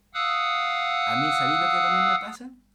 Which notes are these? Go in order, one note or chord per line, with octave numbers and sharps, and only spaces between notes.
F5 F#5 D#6 E6 F#6